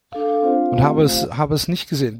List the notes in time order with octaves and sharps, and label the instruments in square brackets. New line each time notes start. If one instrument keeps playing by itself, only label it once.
[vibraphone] D4 A4 F5
C4 F4 C5 F5
A3 C4 G4 C5
C4 F4 C5 F5